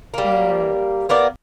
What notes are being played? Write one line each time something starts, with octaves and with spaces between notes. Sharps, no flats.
G3 A#3
A#3 B3 A#4 D5